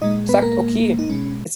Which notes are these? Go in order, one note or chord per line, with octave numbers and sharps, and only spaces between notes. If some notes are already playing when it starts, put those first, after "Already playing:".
A#2 G#3 D#4 D#5
B3 B4
A#3 A#4
D#4
B2 G#3 C#4